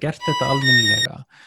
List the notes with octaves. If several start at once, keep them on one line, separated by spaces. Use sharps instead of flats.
B5
A#6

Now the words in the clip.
gert þetta alminnilega